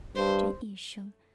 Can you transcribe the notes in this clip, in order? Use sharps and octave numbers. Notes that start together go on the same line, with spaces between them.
G2 C5